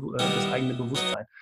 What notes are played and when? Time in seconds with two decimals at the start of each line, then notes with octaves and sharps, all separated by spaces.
0.19 D#3 G3 B3 E4
0.95 F#3 B3 D#4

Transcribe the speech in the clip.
äh, das eigene Bewusstsein.